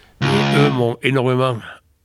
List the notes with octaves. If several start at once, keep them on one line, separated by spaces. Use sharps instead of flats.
C#2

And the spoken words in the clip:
Mais eux m'ont énormément,